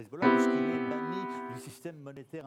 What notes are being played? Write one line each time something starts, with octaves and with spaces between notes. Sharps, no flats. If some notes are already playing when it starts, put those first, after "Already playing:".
B3 C4 E4 G4